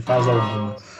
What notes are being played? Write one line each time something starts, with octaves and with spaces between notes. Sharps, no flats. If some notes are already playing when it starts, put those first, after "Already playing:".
F#2
C#3
F2
C#3
C3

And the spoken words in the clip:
faz alguma,